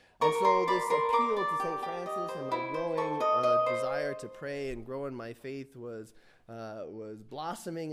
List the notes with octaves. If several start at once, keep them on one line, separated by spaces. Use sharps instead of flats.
A#4 C#6
A#4 C6
D5 B5
A#4 C6
A#4 D6
D5
G4
G4
D#5
C5
E4
C5
A4 C#6
D#5
D#5
C5